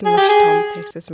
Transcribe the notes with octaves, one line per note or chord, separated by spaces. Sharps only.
G#4
G4
G#4